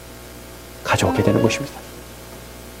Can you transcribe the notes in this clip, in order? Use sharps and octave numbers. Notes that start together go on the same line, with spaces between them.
C4
A#4
C#5
C#5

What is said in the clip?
가져오게 되는 것입니다.